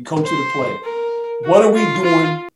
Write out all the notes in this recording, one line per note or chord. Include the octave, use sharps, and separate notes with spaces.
C5
A#4
F#4
F4
F4